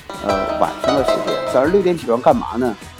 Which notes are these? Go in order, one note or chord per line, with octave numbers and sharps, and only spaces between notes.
G3
G3 E5 G5
D#4
G3
E5
E3 D#5 F#5
D#4 C5 E5
C4 C5 E5
D#3
D#3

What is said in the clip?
呃晚上的时间。早上六点起床干嘛呢？